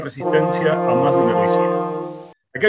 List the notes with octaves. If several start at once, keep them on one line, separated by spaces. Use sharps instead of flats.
D#3 F3